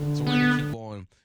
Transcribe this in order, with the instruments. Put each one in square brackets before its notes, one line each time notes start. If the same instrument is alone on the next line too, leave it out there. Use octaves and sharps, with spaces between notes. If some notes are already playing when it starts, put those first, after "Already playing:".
Already playing: [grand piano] D3
[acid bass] B3